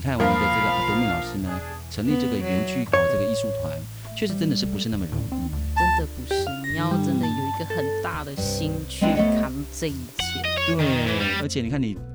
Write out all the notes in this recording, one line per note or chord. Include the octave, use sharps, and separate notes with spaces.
F3 A#3 F4 F5 B5
D4 G#4
B3
F#3
C#5
G3
A2
C4
D2
A5
G4
F5
A#6
G3
A5
A4
G2
G#3 B3 C4 D4 E4 G#4
A3 B3 C4 C#5 D#5 F#5
F#5
D#5
C#5
D#3
E3
G3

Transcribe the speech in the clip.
你看我们的这个阿多米老师呢，成立这个原剧哦，这个艺术团，确实真的是不是那么容易耶，真的不是，你要真的有一个很大的心去扛这一切。嗯、对，而且你看你